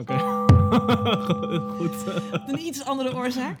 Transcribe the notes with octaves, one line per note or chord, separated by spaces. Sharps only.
G#3 B4 G5 D6